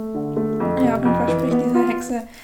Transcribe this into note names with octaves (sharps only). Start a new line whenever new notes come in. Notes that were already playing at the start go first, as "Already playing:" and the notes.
Already playing: A3
D3
A3
F2
C3
F2
E3
B3
F4